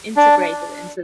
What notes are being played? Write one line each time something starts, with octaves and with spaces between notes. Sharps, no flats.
D4